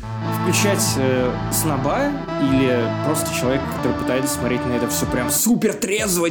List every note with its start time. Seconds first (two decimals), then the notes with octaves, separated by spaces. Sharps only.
0.03 A2
0.22 E3
0.28 A3
0.40 A2
0.53 G3
0.59 E3 A3
0.70 G3
0.78 A2
0.97 E3
1.15 E3
1.34 A2
1.53 E3
1.72 E3
1.91 E3
2.09 E3
2.28 E3 E4
2.47 A2
2.66 A2
2.84 E3
3.03 D3
3.22 E2
3.41 D3
3.60 E2 A#3
3.71 C4
3.78 D3 D4
3.97 D3
4.16 D3
4.34 E2
4.53 D3
4.72 D3
4.90 E2
5.10 D3
5.21 D4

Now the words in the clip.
включать э, сноба или просто человека, который пытается смотреть на это все прям супер трезво,